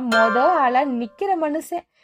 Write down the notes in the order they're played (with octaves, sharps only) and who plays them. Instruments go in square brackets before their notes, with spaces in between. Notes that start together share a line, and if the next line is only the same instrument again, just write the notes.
[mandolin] C5 D5 C6 F6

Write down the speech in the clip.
மொத ஆளா நிக்கிற மனுஷன்.